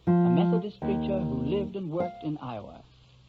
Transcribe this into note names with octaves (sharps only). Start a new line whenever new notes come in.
F3
D#2
F5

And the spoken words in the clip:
a Methodist preacher who lived and worked in Iowa.